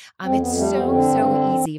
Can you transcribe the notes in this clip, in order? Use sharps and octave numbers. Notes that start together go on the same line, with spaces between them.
F2 C4
F2 B3
G3 A3
F2 B3
D3 C4
G2
D3